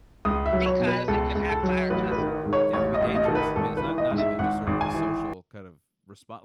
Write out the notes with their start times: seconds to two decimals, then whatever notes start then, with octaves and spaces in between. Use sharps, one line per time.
0.25 C#2 D#6
0.46 E5
0.52 F#3
0.66 C#5
0.80 B2
0.87 B4
1.08 C#2 A4
1.35 C#2
1.49 A4
1.63 F#3
1.90 A1 B4
2.11 B4
2.18 D#3
2.46 G#2
2.53 C#5
2.73 A1 C#5
2.94 D#5
3.01 A1
3.15 D#5
3.25 D#3 A4
3.35 B4
3.56 G#1 A4
3.77 B4
3.84 E3
3.98 D#5
4.12 G#2
4.18 E5
4.39 G#1 F#5
4.67 G#1
4.81 G#5
4.94 E3